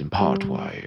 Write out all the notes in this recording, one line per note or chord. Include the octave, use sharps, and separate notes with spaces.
G3